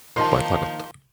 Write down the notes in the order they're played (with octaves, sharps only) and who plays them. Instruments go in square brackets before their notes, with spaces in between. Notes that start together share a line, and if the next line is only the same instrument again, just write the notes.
[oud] D#3 A#3 [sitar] F3 D#4 F4 [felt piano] A5 C6